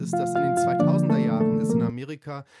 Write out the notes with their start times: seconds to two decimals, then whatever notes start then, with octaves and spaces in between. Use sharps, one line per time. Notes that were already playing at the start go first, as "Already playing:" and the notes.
Already playing: C3 F3 A3
0.13 F4 F5
0.36 F4 F5
0.57 F4 F5
0.80 D3 F3 A#3 D4 D5
1.10 A3 A4
1.40 A3 A4
1.69 A#2 F3 A3 A#3 A#4